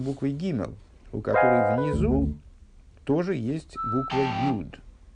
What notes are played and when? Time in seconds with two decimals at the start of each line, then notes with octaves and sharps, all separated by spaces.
1.33 B4 C5 D#5 F5 F#5 G#5
1.78 B4
1.93 G#1 D2
3.76 E6
4.11 F2 G4 A5
4.34 G5